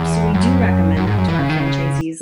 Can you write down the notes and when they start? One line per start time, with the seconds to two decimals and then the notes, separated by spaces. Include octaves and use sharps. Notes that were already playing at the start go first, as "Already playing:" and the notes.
Already playing: E2
0.34 F#2
0.97 F#2
1.07 G#2
1.18 F#2
1.28 E3
1.39 C#3
1.50 D#3
1.60 C#3